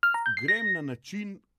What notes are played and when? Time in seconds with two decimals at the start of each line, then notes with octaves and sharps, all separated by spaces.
0.03 F6
0.14 A#5
0.26 G6
0.37 C7
0.48 A#6